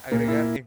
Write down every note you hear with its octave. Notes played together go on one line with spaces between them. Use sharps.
A#2 A#3
E4